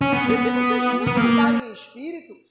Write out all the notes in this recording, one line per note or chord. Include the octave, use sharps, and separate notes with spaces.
C#4
B3
B3
B3
A#3